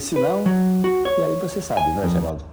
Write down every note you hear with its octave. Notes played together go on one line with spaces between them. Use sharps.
B4
F#3
F#4
C#5
G#5
F2